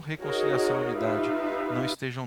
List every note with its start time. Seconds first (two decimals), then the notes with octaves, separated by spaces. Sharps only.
0.22 D#4 F#4 G#4 A#4 C#5 D#5
0.96 D#4 F4 G4 B4 E5 F5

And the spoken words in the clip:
reconciliação e unidade não estejam